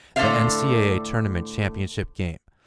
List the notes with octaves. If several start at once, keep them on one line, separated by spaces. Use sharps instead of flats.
A2 D3 A4 C5 E5 F5